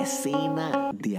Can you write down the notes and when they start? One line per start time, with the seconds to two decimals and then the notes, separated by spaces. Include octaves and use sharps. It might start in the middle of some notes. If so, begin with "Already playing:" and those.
Already playing: C4 C#4
0.34 C#4
0.73 C#4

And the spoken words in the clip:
escena de